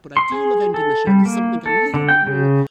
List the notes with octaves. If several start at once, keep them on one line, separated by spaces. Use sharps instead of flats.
C6
G#4
A4
G3
A#3
A4
D3
G5
C#3